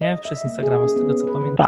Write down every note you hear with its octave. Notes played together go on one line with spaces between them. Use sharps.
D#5
E5
A#3
G#4
C#4
B3
B4
B4
D#3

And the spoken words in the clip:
nie? Przez Instagrama, z tego co pamiętam.